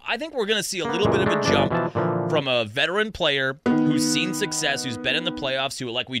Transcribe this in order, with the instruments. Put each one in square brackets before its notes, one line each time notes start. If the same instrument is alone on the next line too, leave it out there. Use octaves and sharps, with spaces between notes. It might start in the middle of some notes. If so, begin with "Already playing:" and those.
[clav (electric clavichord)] A#3 B3
C#2 F#2 A#2 E3 G#3 A3
G#3 A3 D4 D#4
G1 E3 G#3 D4 D5 A5
B2 E3 F3 A5
A#2 D3 E3 F3
[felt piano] D#3 B3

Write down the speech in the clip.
I think we're going to see a little bit of a jump from a veteran player who's seen success, who's been in the playoffs, who, like we